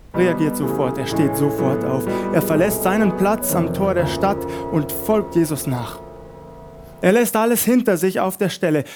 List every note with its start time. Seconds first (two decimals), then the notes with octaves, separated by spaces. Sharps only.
0.14 B2 G3 B3 D#4 G4
0.61 C#3 E3 A3 G4
1.10 A2 E3 G#3 C#4
1.21 G#4
1.34 A4
1.46 A4
1.58 A2 F#3 B3 A4
2.06 A#2 G3 B3 D#4 F#4
2.22 G4
2.39 G#4
2.54 C2 B2 G#3 A4
2.65 A4
2.78 A4
2.90 B4
3.02 F#3 B3 D#4 G#4
3.41 C#5
3.49 F2 C3 D#3 C5
3.98 D2 C#3 F3 A#3 C#4 C#5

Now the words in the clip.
reagiert sofort, er steht sofort auf. Er verlässt seinen Platz am Tor der Stadt und folgt Jesus nach. Er lässt alles hinter sich auf der Stelle.